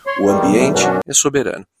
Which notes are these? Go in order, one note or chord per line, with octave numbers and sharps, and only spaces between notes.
C#5 C6
E2 D#3 G3
B1
G3 A3
F#2 C#4 D4 F#4